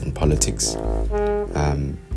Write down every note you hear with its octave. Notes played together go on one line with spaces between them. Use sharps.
A1
A1
G#3
F1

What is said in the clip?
in politics. Um,